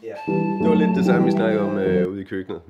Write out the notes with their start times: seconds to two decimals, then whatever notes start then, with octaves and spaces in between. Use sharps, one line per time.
0.16 A5
0.27 E3 G3
0.60 F#3 A3
0.96 F#3
1.04 E3 G3 G5
1.20 G5
1.33 E5
1.49 C5
1.86 F#3